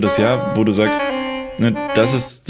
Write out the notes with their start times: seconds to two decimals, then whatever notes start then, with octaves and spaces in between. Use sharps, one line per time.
0.06 C#4
0.18 D4
0.30 C#4
0.86 D4
0.99 C#4
1.11 C4
1.75 D4
1.88 C#4
2.02 C4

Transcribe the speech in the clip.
das Jahr, wo du sagst, das ist